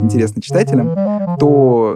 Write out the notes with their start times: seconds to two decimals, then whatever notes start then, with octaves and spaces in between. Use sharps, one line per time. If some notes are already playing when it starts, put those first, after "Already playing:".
Already playing: G#2
0.49 C#3
0.66 C#3
0.77 C#3
0.83 E3
0.96 G3
1.06 G#3
1.19 G3
1.27 F3
1.37 C#3
1.45 C3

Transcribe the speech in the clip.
интересно читателям, то,